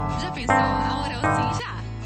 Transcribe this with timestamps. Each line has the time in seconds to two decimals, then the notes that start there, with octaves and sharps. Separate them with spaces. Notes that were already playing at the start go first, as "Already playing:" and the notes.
Already playing: F#2 D3
0.49 G2 D3 C4
1.24 G2 D3 D#4